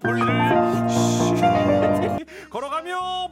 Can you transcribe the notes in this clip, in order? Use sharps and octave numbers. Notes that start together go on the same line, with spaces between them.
A#2 G6
D#6
A#1
A5
A#2 D#5
F5
A#2
A#1
A#1
G2 F5
D#5
G1 D5
D#5
G1